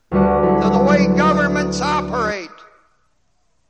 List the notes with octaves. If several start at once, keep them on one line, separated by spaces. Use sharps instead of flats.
D2 G3 F#4 B4 D5 F#5
F#3 E4 A4 B4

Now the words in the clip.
to the way governments operate.